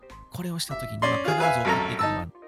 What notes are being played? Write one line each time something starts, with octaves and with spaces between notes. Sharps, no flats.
E5
C#4 D5 C6
F4 G#4
B4 E5 F5 G#5
G#1 F#2 A4 A#5
D#4 A5 E6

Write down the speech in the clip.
これをした時には必ず起こっていくのが